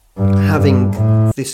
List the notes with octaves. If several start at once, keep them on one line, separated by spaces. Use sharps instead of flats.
G2
G2
A2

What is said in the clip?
having this